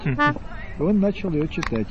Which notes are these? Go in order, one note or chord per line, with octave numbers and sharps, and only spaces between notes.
D4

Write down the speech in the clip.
И он начал ее читать.